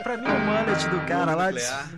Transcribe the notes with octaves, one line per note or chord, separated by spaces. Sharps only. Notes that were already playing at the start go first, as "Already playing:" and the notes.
Already playing: F5
F2 C3 D#3 G#3
F1 F2 D#3
C#3